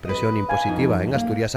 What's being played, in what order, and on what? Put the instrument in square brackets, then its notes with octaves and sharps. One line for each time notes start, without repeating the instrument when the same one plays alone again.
[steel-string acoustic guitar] B4 D#5
[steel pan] F5 G#5
[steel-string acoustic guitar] F2 [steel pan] D#4
[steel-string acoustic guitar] A#3 [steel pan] F5